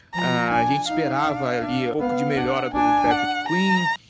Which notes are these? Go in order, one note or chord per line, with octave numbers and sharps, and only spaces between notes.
F3 A#5
D4 G#5
D#4 F5
D4
D4
B3 F5
D4 F#5
D4 G#5
F#5
A#5